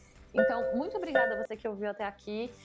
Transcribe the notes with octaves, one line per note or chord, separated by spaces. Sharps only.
C5 E5
C5 E5